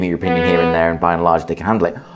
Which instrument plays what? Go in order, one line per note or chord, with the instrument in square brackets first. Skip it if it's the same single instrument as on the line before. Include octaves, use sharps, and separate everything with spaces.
[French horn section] B3